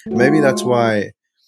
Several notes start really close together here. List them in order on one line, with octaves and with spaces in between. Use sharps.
A3 F#4 F4 G#3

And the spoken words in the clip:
And maybe that's why,